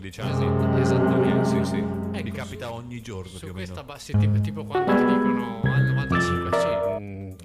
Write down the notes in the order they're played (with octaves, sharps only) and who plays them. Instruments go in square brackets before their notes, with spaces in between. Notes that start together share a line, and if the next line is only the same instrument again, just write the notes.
[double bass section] F#2 C3 G#3
[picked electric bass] G#2
[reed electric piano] F#4
G3 G#3 B3 B5 E6 G#6
C2 G#6
F2 D6 E6 A6
A#4 D5 E5